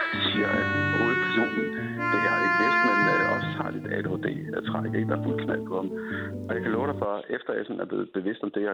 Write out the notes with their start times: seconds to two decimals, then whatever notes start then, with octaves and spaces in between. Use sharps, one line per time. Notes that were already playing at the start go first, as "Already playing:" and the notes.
Already playing: E4
0.13 G2
0.33 G2 F#4
0.54 G2
0.74 D3
0.96 F#3
1.16 F#3
1.36 A3
1.57 A3
1.77 A#2
1.98 D4 F4
2.19 A3
2.40 F#3
2.61 A3
2.82 B3
3.02 D#3
3.23 G#2
3.42 D#3
3.64 B3
3.84 G#2
4.05 D#3
4.26 D#3
4.46 A3
4.67 A2
4.87 A2
5.09 D4
5.28 A3
5.50 A3
5.70 F#3
5.90 A3
6.11 G2
6.32 B3
6.53 F#3
6.73 G2